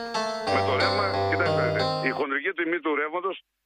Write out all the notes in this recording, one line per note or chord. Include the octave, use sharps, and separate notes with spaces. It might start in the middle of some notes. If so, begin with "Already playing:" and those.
Already playing: A#3
A3 A4
G2 G4
C4 D4
G2
D#3
C4